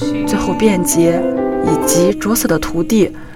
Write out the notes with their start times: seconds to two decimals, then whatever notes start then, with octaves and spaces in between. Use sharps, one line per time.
0.01 D4 B4
0.24 A5
0.47 D4 A5
0.69 B4
0.92 C4 E4
1.07 C5
1.15 C4
1.22 B4
1.37 C4 G4
1.52 G4
1.60 C4
1.67 A4
1.82 D4 C5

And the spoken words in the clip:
最后变节，以及卓死的徒弟